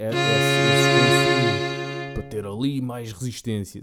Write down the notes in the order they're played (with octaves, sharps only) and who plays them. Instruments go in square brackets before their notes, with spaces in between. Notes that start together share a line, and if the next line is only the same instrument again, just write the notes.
[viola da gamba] C#3 F4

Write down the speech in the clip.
esses, consumos para ter ali mais resistência.